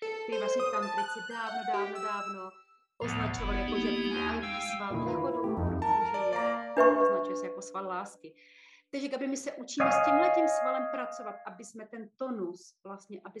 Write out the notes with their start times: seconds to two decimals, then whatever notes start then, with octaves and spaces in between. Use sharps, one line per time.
0.02 A4
0.32 C5
0.60 D#6
0.82 A5
0.98 F#6
1.30 G6
1.46 F#5
1.73 G4
1.95 E6
3.02 D2 A2 F3 B3
3.37 F#1 B3 E4
3.68 A#3 D#4 G4
4.10 D#2 G#5 G#6
4.42 G#3 F5 G5 E6
4.90 A#2 D#3 E4
5.06 F4 B4 A#5
5.44 A3 G4
5.57 F2 D#4
5.82 A#4 A5
6.00 A#4
6.14 D5
6.33 A#3 D5 A#5
6.77 D4 B4 E5 C#6
9.80 C#5 D#5 F5 G#5 C#6